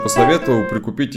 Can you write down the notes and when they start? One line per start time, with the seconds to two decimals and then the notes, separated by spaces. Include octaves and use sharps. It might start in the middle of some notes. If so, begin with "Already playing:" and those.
Already playing: C#5
0.16 E4 G4
0.42 E4 C5